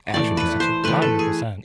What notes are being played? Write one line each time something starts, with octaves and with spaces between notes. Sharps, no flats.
E3 A3 D5
B4
C5
E3 A3 B4
A4
G#4